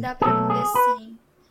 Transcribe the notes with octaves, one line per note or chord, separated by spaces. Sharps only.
G#4
B2 F#3 A3 A4
G#4
B4